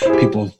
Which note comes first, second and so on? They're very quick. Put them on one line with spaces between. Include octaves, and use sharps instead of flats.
C5 E4 G#4 G4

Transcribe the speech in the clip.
people